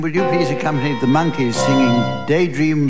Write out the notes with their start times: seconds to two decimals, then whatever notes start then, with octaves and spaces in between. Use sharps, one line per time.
0.16 B3 C4 F#4
0.71 A#4
1.55 C2 F5 B5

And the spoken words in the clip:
Will you please accompany the Monkees singing Daydream